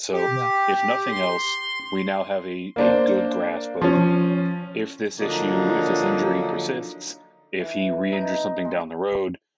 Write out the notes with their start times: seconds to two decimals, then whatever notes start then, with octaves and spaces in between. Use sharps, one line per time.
0.13 G4
1.11 C6
2.76 A#3 D4 C5
3.82 F3 C#4
5.19 D3 F3 F#3 A#3 D4 D#4
7.60 E3
8.12 D#4
8.65 G#3